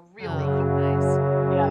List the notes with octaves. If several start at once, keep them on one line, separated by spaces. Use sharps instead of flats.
F#2 C#3 F#3